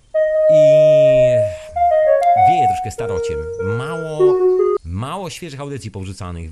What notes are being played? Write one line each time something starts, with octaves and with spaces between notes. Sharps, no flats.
D#5
D#5
F5
D#5
C#5
F5
F#5
F#5
A#4
A#4
F#4
F#4
G#4